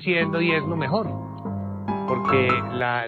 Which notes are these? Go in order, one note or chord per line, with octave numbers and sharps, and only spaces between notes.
G3 C#6
C6
G#1
A#5
G#1
G2
G3 G#5
C6
C#6
G#1 E6
E6